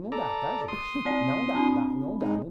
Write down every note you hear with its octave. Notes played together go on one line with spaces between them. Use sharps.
A4 D5 A#5
C6 D#6
C4 D5 C7
C4 D4 B5
G#3 D#4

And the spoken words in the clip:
não dá, tá, gente? Não dá, dá não dá, não